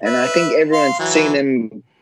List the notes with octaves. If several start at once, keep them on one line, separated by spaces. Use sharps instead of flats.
B4 E5
F5 C6
E3 F#3